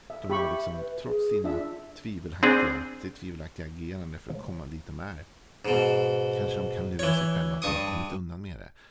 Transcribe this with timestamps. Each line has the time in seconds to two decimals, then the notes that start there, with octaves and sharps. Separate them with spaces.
0.10 E5
0.30 G4 E5 B5 C#6
0.76 B4
1.06 G#4
1.44 D4 F4 E5
2.43 C4 D4 G#4
5.65 G#2 B2
6.99 E3 C#5
7.62 G2 C#6 D#6